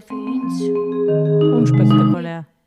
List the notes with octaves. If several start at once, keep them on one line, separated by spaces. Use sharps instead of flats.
C4
C4
F3
G#4
C4
G#4
D#3
G#4
D#4
C3
G#3
D#4